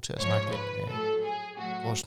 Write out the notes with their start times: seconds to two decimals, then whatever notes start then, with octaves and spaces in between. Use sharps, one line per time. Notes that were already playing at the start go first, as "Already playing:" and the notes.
0.18 G#2 F3 C#5
0.53 B4
0.89 A2 F#3 A4
1.24 G#4
1.58 A2 F#3 F#4